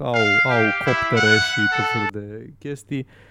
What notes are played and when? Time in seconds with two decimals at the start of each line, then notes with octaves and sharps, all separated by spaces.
0.14 F5
0.50 G4
0.86 E4
1.16 F#5
1.72 A4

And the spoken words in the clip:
Au, au coptere și tot felul de chestii